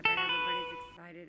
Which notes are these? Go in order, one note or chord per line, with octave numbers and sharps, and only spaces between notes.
A4
F#4
B4